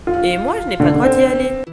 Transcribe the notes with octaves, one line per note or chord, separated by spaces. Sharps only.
F4
D3
C4